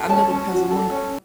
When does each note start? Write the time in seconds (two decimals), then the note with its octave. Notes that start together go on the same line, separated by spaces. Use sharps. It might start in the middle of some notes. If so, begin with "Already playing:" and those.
Already playing: A4
0.09 C#4 A5
0.31 C#4
0.51 F#4
0.71 A4
0.91 C#4